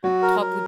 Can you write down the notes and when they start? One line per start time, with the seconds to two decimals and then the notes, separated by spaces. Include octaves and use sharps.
0.04 F#3 F#4
0.22 A#4
0.41 A#4